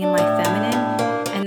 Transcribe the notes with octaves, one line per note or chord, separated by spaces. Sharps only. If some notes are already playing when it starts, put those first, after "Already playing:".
Already playing: D4
A2
A2
A2
A#3
A#3